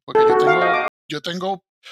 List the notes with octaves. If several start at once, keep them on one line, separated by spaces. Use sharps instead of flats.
A4
F#4
F5
D#5
D6